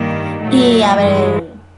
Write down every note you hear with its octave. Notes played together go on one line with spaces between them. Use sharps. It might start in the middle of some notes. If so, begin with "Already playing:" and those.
Already playing: G2 D#3 G3 A#3
A#2 F#3 A3
G2 E3 G#3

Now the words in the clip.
y a ver